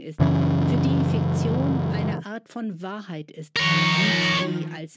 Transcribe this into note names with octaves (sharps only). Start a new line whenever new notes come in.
F#2 C#3 E3 C#4
D#3 F3 A#4 C#5